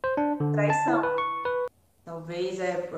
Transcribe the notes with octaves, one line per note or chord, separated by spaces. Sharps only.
C5
D4
D3
A5
E4
B4
C#6
B4